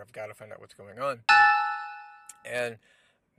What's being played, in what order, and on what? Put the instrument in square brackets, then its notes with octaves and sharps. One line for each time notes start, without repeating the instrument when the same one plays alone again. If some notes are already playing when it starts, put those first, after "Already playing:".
[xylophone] G#5 A5 E6 F#6 A6